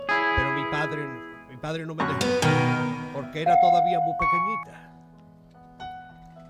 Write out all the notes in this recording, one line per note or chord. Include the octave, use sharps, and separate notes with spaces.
E4 G#4
F#2 C#6 F#6
B3
B2 D#3 A#4
F5 F#5
C#6 C#7